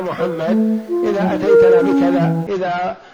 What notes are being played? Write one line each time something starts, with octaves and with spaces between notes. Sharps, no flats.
B4
A3
F4
F#3
D#4
A#4
C#4
E3